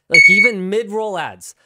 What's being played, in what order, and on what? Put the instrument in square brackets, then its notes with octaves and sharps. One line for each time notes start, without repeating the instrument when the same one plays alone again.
[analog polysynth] C#7